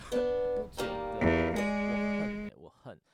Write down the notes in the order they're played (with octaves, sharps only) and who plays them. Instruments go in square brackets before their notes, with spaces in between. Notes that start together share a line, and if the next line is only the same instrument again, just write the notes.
[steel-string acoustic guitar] B3 D4
D#3 G3 A#3
[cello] E2
[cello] G#3 [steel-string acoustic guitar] G#4 D5